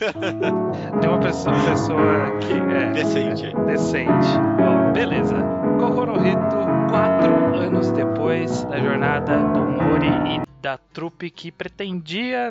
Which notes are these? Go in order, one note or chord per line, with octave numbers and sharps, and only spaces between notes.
A2
F#3 A3 D4 F#4
G#1
F#2 C#3 G#3
E1
D2 C#3 G#3 D4
A1
G#2 G#3
G#2
F#3 C#4 F#4
A2
E3 G#3
G#1
F#2 E3 G#3 B3
E2
C#3 F#3 A3 D4
A2
F#3 A3 C#4 E4
E1
E2 C#3 G#3
F#2
D3 G#3 B3 D4
G#1
F#2 C#3 F#3 A3
F#2
C#3 E3 A3
F#2
E3 B3 D4
A1
A2 F#3 B3
A2
E3 B3 F#4
B1
B2 G#3
E1
D2 D3 A3
F#1
E2 D3
B1